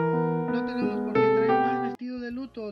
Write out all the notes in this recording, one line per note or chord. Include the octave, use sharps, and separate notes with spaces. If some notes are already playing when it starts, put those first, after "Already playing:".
Already playing: E3 A#4
B3
B3
G#3
C3 A4
B3 G4